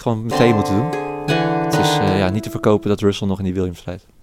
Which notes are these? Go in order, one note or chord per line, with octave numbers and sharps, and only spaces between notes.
D3 C4 A5 C6
G#4
D3 E3 F#5 G#5
D3 D#3 D#4 B4
E4